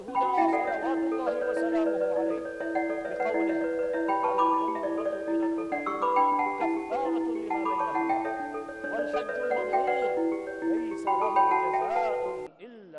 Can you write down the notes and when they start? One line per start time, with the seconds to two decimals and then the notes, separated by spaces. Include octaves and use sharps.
0.08 C#4
0.15 G5 B5
0.23 F#4
0.37 E4 E5 G5
0.48 E5
0.53 A4 D5 F#5
0.67 C#5 E5
0.82 E4
0.97 E4
1.12 A4
1.26 B4 D5
1.41 B4 C#5
1.57 E4 C#5 E5
1.72 E4
1.86 B4 D5
2.00 B4 D5
2.16 E4 D5
2.30 A4
2.37 D5
2.45 C#5
2.60 E4 C#5 E5
2.75 E4 D5 F#5
2.90 A4 D5
3.05 B4 C#5 E5
3.20 B4 D5 F#5
3.34 E4 D5 F#5
3.49 E4 C#5 E5
3.61 B4 D5
3.79 B4 D5
3.93 E4 C#5 E5
4.08 G4 G5 B5
4.23 B4 A5 C#6
4.38 E4 B5 D6
4.53 E4
4.68 G4
4.75 E5
4.83 E4 D5
4.98 A4
5.05 D5
5.12 C#5
5.28 E4
5.43 E4
5.58 A4
5.72 D4 D5 F#5
5.86 G4 C#6 E6
6.02 B4 B5 D6
6.16 D4 G5 B5
6.32 D4
6.39 F#5 A5
6.46 G4
6.61 E4 F#5 A5
6.76 G4
6.91 B4
7.05 E4
7.20 E4
7.35 G4
7.50 E4 F#5 A5
7.65 A4 B5 D6
7.79 C#5 A5 C#6
7.94 E4 F#5 A5
8.09 E4 E5 G5
8.25 A4 C#5 E5
8.40 D4
8.54 A4
8.69 C#5
8.84 D4 C#5
8.99 D4 D5
9.13 A4 D5
9.28 B4 C#5 E5
9.43 B4
9.50 D5 F#5
9.58 F#4
9.73 F#4 E5 G5
9.87 B4 D5 F#5
10.02 B4
10.17 E4
10.32 G4
10.47 C#5
10.62 E4
10.77 E4
10.91 G4
11.07 F#4 G5 B5
11.21 A4 A5 C#6
11.36 C#5 G5 B5
11.51 F#4 F#5 A5
11.66 F#4
11.73 E5 G5
11.81 A4
11.95 B4 F#5 A5
12.11 B4
12.26 F#4